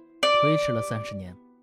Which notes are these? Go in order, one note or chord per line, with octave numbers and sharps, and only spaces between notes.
D5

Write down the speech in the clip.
推迟了三十年，